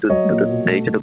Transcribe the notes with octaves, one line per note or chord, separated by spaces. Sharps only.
F#3 C#5 D#5
A#2
B2
A3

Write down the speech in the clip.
doet- dat, dat, weet je, dat